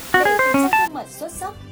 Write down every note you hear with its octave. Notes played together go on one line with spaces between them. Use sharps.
F#4
G#4
C5
C#4
A5